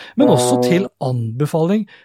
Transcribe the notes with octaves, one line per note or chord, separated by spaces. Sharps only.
B2